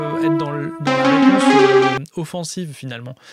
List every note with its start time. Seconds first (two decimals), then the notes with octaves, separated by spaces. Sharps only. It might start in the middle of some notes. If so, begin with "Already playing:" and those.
Already playing: E4
0.87 C4
1.05 C#4
1.22 C4
1.40 C#4
1.50 G#4
1.59 G4
1.82 G4